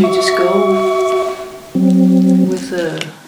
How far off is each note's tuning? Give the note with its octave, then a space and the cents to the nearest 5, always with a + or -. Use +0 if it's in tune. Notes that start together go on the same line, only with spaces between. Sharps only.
F#4 +25 E5 +0 C#6 +30
F#3 +10 C4 +0